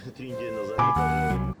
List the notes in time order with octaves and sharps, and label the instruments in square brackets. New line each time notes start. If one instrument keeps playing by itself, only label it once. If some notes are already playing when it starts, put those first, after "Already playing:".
[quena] C5
[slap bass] A#2 C#3 [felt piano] G#5 B5 D6
[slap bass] D#2 [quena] F#5
[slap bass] C2 F#3